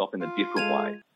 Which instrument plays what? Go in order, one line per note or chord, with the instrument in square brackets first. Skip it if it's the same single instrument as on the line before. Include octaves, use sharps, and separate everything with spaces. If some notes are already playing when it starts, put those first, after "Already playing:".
[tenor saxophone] F4
[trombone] G#3 [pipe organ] A4 F5 [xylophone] G#6 D#7 F7